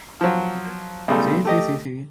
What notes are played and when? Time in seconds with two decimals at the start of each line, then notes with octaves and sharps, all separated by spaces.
0.21 F3 F#3
1.08 B1 C#3 G3 A3
1.45 A3 G4 D#5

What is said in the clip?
Ay, güey. ok. Sí, sí, sí, sí.